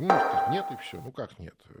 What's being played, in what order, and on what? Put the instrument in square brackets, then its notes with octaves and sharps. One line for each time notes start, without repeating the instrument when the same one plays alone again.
[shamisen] G5